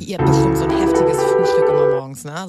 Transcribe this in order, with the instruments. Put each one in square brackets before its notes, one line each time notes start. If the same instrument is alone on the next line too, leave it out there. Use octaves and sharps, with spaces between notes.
[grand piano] C#2 C#3 E3 F#4 A4
E4 G4
B4
F#4 A4
A4
G4 B4
G4 B4
A4
G4 B4